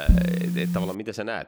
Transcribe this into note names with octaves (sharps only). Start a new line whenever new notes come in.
F3